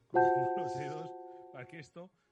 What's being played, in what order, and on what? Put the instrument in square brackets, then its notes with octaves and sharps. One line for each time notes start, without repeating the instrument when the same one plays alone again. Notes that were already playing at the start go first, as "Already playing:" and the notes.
[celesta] F4 F#4 C5 F#5 A5 G6